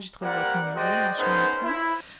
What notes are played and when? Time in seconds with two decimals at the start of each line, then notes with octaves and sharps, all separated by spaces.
0.23 G3 A#3 C4 A#4 D5 F#5
0.76 G#3 F#4 C5 D5 D#5 G5
1.18 B3 C#4 D#4 G#4 A#4 C5
1.64 E4